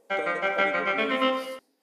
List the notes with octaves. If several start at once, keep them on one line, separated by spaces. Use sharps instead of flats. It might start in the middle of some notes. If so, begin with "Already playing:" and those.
G3
F3
G3
G3
F3
G3
A3
C4
C4